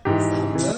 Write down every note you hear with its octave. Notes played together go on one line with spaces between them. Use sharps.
G#2 E3 G4
C3 E3